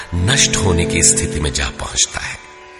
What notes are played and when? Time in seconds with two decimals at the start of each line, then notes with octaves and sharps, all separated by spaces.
0.15 C3 E3 A3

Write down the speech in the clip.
नष्ट होने की स्थिति में जा पहुँचता है।